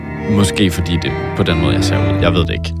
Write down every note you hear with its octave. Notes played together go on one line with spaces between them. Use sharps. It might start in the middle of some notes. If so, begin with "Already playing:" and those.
Already playing: D2 C3 D#3
A#4
F2 D#3
G4
G2 D3 F4
D4